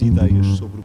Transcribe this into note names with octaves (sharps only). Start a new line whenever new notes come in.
A#2
F2
F#2
G2